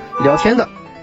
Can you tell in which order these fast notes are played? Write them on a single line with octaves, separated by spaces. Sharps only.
D6 B4 G#5 A5